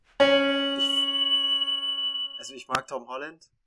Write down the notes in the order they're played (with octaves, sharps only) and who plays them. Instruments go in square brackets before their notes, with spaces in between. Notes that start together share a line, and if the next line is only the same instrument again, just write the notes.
[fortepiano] C#4 [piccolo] F#7